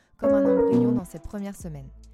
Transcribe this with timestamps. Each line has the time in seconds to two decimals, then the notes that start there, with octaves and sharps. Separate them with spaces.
0.24 C#4 C#5
0.45 B4
0.56 A#4
0.71 B2